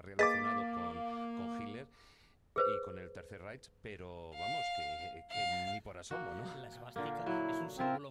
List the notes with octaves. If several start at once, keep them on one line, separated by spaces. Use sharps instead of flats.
A#3 G#4 B4 D#5 D6 A6 B6
G#4 B4 C5
F5
F5
A#3 F#4
A#2 D3 A#3
F#3 E4
C4 E4 F4 A#4